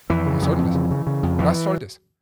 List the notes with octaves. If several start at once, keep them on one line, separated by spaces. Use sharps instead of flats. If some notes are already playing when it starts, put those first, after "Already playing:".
F2 E3
C#3
F2
F2
C#3
C#3
C#3
F2
F2 E3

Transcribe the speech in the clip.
Was soll denn das? Was soll das?